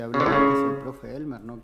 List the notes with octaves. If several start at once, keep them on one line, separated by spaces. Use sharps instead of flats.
C#3
D3
A2
C#3